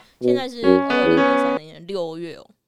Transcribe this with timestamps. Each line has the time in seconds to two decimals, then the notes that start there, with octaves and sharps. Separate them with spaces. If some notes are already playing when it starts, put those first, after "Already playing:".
0.22 B2
0.63 F#2 C#4
0.90 B3
1.04 E2
1.17 C#4